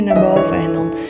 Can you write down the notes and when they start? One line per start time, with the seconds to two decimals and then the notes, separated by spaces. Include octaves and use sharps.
0.10 E5
0.16 E3 D#5
0.36 E3 C#5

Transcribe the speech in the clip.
naar boven. En dan